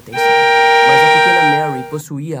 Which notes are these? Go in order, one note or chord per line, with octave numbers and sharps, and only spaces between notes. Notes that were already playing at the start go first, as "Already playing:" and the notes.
A#4 G5